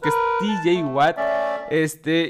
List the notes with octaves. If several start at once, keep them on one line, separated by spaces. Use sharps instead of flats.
A#4 B4
A5
A3
A3 C#4 D5 E5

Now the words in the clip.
que es TJ Watt. Este,